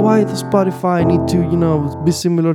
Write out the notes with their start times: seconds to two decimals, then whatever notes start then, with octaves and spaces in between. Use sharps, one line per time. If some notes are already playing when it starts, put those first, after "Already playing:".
Already playing: C3 F3 A3 D4 F#4
0.99 F2 C3 E3 A3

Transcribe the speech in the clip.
why does Spotify need to, you know, be similar